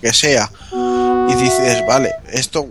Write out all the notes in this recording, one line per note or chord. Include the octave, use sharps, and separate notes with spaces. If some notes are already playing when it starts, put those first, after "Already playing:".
B3 F#4
E5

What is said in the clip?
que sea. Y dices, vale, esto